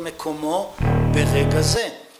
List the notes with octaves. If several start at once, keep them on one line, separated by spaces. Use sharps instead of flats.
D#1